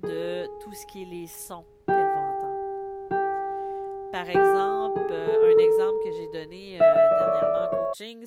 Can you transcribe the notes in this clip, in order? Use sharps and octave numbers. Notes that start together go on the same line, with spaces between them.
G#4
G4
G4
G4
G#4
A4
A#4
A#4
E5
E5
D5
C#5
D5
D5
C#5
C#5